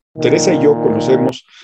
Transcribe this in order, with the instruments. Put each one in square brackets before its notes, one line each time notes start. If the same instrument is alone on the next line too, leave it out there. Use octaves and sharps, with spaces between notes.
[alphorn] A#2 [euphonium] D#3
[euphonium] D#3